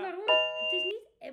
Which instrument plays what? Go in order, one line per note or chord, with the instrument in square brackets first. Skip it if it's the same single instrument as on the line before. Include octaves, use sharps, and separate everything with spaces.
[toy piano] B4 D#5 G#5 B5 [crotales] F7